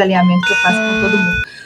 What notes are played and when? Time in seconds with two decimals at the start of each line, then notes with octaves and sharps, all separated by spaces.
0.15 C6
0.43 A#5 F#6 D#7
0.69 A3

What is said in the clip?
alinhamento que eu faço com todo mundo.